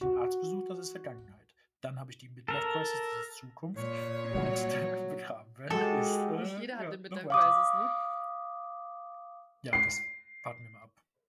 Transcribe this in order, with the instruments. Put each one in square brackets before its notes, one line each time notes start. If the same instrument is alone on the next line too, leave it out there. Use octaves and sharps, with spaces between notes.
[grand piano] F#4
[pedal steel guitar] A4 A#4
[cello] A#2 [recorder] C#5
[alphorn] F#3 [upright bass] G3 A#3
[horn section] G#3 F#4 G4 [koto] A4
[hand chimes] F5 D6 D#6
[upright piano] C7